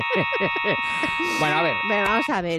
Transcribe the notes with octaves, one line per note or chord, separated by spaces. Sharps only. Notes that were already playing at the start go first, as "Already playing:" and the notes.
A#5 C#6 D#6 E6